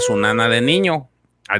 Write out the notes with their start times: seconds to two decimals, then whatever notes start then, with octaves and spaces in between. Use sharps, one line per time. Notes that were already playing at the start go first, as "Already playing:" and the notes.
Already playing: B4